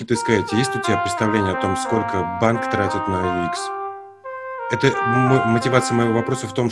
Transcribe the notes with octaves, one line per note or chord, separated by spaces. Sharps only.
A#4
G4
F4
D#4
C4
A#3
C4
D#4
F4
G4
C5
A#4
G4
F4
C4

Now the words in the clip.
ли ты сказать, есть у тебя представление о том, сколько банк тратит на UX? Это мотивация моего вопроса в том,